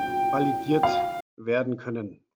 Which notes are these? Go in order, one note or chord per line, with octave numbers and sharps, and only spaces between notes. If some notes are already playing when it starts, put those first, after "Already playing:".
Already playing: G5
F5